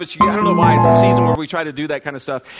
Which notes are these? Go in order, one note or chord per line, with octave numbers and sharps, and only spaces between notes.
G#3 C6
F3
A#2 A5
G#5
B3 E5